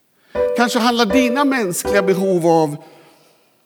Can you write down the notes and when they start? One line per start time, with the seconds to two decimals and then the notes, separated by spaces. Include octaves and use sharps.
0.35 B4 D5
1.10 B4 D5
1.85 G4 B4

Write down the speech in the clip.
Kanske handlar dina mänskliga behov av